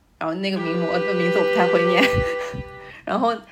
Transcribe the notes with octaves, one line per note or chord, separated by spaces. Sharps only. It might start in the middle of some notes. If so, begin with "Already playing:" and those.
G4 B4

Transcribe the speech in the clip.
然后那个名模的名字我不太会念，然后